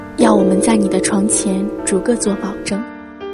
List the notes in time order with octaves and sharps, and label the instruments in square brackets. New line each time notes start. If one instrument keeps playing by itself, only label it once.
[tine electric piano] D#4 E4 F#4 A4 B4 C#5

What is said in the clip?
要我们在你的床前逐个做保证。